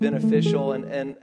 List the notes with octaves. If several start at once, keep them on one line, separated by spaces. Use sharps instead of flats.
A3
D#3
A3
E3
G#4